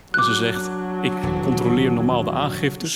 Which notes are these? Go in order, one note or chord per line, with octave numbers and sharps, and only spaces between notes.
F#3 D4 D6 F#6
D#1 E3